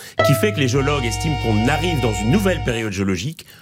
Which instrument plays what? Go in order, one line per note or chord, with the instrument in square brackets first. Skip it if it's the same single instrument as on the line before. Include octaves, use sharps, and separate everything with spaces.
[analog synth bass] G#2 [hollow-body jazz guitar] E5
[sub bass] A#1 [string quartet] A#4 F#5